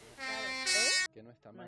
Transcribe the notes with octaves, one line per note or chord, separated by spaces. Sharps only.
C4
F#4